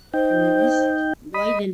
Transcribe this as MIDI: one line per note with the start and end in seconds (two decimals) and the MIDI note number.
0.14 1.13 63
0.14 0.91 72
0.14 1.13 79
1.34 1.57 75
1.34 1.59 83
1.34 1.59 87